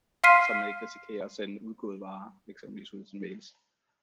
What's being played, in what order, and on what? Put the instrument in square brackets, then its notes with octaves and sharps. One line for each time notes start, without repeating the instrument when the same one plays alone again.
[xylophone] F5 C6 F6 B6 C7 D#7